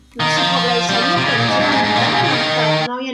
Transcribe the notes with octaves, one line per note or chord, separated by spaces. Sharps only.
D#3
F3
G3
F3
C3
C#3
A#2
G#2
G2
G#2
G#2
A#2
D#3
C#3
C#3
D#3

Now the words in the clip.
No sé, por la de salida que a nosotros nos mandaron no, estaba, no había